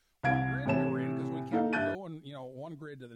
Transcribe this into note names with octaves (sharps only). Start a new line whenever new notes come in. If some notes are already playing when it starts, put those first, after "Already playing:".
C2 F5 G#6 D7
A2 C3 E3 C#5 A5 E7
A#3 D#4 A4 F5
G2 E5 F#6 G6 A6 D#7